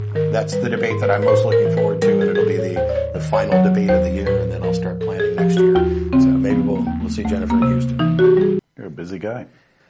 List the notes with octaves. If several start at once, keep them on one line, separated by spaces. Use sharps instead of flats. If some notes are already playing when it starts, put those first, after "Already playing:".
Already playing: G#2
D#3 A#4
G3 B4
A#4
G#2
B4
B4
A2 C5
A#4
E3
B4
G3 A#4
G#4
G#4
A2 A4
C#5
D#2 C5
D5
C#5
D#3
C#5
F#3 C#5
D#2 C5
A2 B4
F3 A#4
A2 A4
G#4
F3 G4
F#4
D#2 F4
C#3 C4
F3 B3
A#3
D#2
A3
D2 A3
A#3
C3
E3 D#4
F#4
G4
G3 G#4